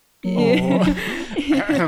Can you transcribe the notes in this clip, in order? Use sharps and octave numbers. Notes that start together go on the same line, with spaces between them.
F#3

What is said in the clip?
і,